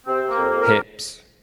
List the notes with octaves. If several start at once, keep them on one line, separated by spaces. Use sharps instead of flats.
C3 C4
A#3
F2
A#3
A#4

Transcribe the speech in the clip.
hips,